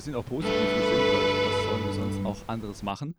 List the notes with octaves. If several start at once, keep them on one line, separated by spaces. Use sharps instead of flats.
G2 A3 A4 B4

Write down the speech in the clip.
sind auch positiv gestimmt, weil was sollen wir sonst auch anderes machen?